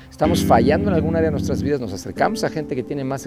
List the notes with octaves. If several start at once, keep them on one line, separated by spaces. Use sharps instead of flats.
E2 G2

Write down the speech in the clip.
Estamos fallando en algún área de nuestras vidas, nos acercamos a gente que tiene más